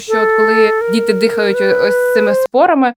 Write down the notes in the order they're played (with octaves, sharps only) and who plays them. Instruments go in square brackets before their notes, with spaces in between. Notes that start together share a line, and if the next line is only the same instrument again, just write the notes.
[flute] A4
A#4
B4
C5